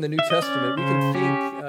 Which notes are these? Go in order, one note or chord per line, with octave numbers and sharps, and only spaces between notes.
E5
D#5
C#4 D5
C#3 C5
C#4 G4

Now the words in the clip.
the New Testament. We can think, uh,